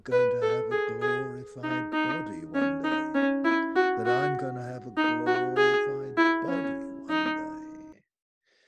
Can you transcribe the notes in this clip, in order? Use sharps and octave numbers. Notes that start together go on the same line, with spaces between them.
B4
A4
G#4
G#4
D#4
D#4
C#4
D#4
C#4
E4
F#4
F#4
D#4
F#4
G#4
E4
C#4
D#4